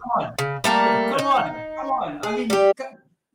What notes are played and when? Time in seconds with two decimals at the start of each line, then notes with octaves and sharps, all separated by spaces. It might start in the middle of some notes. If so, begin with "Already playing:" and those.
0.39 C#3
0.64 G3 A3 A#3 A#5
1.19 D#4
2.23 G#4
2.50 G3 G4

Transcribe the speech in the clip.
Come on. Come on. Come on. I mean,